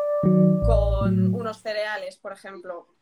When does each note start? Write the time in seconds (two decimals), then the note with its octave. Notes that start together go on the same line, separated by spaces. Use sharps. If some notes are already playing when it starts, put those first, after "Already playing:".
Already playing: D5
0.23 D#3 F#3
0.62 A1
1.01 A2 F#3